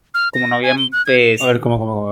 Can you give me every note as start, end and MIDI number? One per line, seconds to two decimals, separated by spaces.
0.14 0.29 89
0.34 0.61 94
0.63 0.78 80
0.78 0.87 103
0.92 1.04 90
1.06 1.18 92
1.19 1.38 100
1.38 1.48 101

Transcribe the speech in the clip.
como no habían... Pues, A ver, ¿cómo, cómo, cómo?